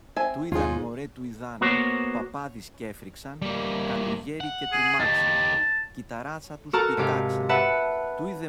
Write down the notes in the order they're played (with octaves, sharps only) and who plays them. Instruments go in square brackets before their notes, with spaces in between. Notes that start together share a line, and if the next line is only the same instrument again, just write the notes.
[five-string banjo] C4 E5 G#5
[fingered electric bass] D#2 [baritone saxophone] G#2 [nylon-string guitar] F4 [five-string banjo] G#4 C#5
[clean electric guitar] A#3 B3 F#4 C5 C#5
[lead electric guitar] G3 A#3
F#5
[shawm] G#4
[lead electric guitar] D#4 G4 [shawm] A5
[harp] F#4 A4 A#4 A5 A#5 F6
G#2 C3 G4 F5
B4 E5 F#5 A5